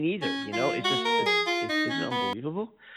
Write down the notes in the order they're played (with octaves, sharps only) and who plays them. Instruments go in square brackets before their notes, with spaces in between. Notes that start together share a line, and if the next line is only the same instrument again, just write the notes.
[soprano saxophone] C#4
F4
F#4
A#4
G#4
F4
D#4
C#4
B3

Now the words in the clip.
neither. You know, it's just Oh. it, it isn't unbelievable.